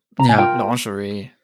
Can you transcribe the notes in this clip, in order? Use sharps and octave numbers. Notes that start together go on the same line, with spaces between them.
A#5
G#5
F4 A#4 G5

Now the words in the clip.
Ja. Lingerie.